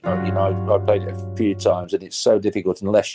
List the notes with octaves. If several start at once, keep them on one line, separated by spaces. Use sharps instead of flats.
G2 F#3 C#4 F4